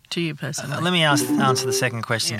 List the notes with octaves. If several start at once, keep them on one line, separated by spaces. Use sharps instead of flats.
D3
B2
D3
G#3
C3